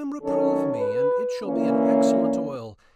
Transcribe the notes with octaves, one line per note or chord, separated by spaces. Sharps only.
D#3 F#3 C#4 A4 C#5
B4
D3 E3 A#3 C#4